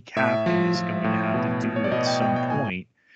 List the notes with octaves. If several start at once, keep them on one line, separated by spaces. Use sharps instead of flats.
A2 E5
F3
F3
A2
B2
B2
C#5
D5
B2 D#5
G5
B2 G5
G5
A2 G#5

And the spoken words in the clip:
captain is going to have to do at some point. point